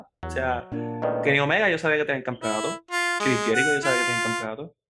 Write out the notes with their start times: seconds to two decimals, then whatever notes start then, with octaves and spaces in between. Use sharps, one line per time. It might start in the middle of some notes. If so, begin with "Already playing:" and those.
0.23 E2 F#3
0.72 A#2 A#3 D4
1.02 C#2 A2 D#3 B4 D5 D#5
2.43 E4
2.91 F4
3.20 G#3
3.54 F#5
3.84 F4